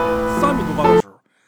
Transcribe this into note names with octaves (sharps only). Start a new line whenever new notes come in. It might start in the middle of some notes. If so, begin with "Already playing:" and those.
Already playing: A1 B4
F3
F3 A4